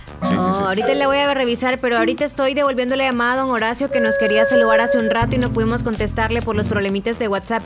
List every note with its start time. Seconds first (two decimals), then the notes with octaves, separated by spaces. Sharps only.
0.22 F3 F#3 B3 C#5 F5 C#6
0.80 G#4 A#4 B4 F5 F#5
1.98 E4
3.90 C#5
5.21 A#1 A2 C3
5.98 E1
6.54 F#2 A#2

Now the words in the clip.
sí, Oh, sí. Ahorita le voy a revisar, pero ahorita estoy devolviendo la llamada a don Horacio que nos quería saludar hace un rato y no pudimos contestarle por los problemitos de WhatsApp,